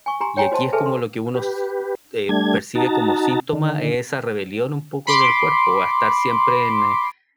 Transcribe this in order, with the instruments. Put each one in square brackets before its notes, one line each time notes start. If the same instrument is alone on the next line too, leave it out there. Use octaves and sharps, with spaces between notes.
[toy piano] G#5 C#6
G4 G#5 A#5 C6
C#5 G5 G#5 A#5
F#4 C5 D#5 A5 C6
G#4 A4 B4 E5 G#5 A5
C6
[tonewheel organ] G4 B4
G3 A3 D4 G#6
D#4 F#4 A5 A#5
D3 D#3
[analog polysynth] B5 C6 D6